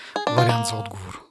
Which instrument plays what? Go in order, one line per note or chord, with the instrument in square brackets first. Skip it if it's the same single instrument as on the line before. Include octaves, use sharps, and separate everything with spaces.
[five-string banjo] G#4
D4
F4
A#3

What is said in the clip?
вариант за отговор.